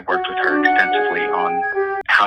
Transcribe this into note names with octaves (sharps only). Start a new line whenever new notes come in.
F#4
D4
F#5
G#4
G5
G#6
G4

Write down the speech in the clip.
worked with her extensively on how